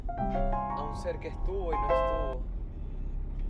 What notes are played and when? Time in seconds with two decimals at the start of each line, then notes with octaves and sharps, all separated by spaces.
0.09 F5
0.17 C3 G3 E5 G5
0.34 C#5 F5
0.52 G#5 C6
0.70 A#5 C#6
1.72 G#5 C6
1.89 C5 E5